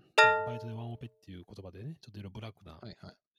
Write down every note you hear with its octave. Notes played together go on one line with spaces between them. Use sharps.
A4 D#5 A5 F6 A#6 E7